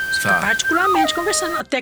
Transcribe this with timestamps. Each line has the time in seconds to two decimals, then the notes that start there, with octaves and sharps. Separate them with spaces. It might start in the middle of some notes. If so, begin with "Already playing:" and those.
Already playing: G6
0.64 G6
0.73 F6
0.84 D#6
0.95 G5
1.04 D#5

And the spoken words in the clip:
Você fica Tá. particularmente conversando até